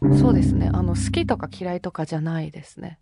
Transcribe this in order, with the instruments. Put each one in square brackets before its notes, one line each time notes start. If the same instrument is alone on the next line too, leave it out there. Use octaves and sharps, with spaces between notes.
[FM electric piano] C#2 G2 C3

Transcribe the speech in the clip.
そうですね。あの好きとか嫌いとかじゃないですね。